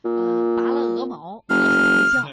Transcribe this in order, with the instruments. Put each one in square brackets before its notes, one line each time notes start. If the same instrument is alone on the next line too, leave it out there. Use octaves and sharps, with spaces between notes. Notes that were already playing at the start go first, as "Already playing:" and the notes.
[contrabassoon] A#2
[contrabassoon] F#1 [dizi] F6